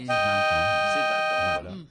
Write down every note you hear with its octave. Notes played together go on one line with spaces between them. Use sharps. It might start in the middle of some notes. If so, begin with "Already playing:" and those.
D#5 G5